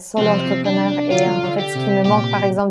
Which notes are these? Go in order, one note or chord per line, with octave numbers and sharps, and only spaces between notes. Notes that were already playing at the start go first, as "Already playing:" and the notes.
C3 F3 C4
D4
D3 F4
D3
G4
C3
A#2 G4